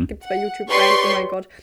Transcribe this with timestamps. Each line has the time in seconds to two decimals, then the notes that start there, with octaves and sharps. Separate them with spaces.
0.23 F#5
0.69 G4 B4 C#5 D5 C6 C#6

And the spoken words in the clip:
Mhm. Gibt es bei YouTube ein. Oh mein Gott.